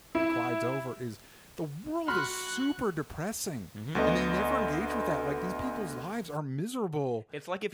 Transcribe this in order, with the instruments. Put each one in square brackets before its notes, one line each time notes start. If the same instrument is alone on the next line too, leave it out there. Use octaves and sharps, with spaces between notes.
[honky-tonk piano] E4
[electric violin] F#4 F#6 [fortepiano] B5 C6 F6
[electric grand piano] D2 D3 B3 D#5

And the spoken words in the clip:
glides over is the world is super depressing mm-hmm. and they never engage with that like these people's lives are miserable It's like if